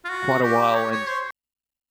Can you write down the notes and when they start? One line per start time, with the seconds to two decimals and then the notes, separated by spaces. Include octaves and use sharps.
0.04 F4
0.09 F#4
0.42 G4
0.75 C#5
0.92 C#5
1.08 C5